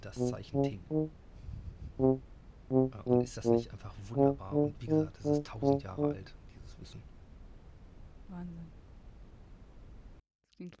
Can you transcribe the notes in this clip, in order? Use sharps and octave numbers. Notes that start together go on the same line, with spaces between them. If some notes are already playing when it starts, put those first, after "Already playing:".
B2
C#3
D#3
C3
C3
B2
A#2
C#3
D3
D#3
D3
C#3
D3